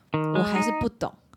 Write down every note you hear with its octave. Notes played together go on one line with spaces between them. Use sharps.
D#3
G#3
D#4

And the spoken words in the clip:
我还是不懂。